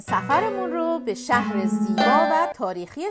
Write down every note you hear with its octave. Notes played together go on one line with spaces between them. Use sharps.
B2 F#3
B3 C5 C#5
G#3 A3
D4 G5